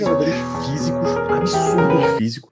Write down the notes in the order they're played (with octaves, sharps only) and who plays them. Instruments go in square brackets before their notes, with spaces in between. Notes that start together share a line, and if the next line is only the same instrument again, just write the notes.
[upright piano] E2 C#5
B2
E2
B2
E2 G#4
A#4
E2 G#4
G#4
E3 G4
G#4
C#3 A#4
B4
A#4